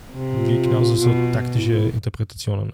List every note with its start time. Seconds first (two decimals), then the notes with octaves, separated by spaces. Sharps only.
0.13 C3
0.35 F4
1.00 B2
1.56 E4
1.66 F4
1.77 E4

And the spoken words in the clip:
wie genauso so taktische Interpretationen.